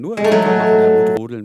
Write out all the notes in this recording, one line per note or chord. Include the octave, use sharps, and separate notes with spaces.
G#3
A3
F#3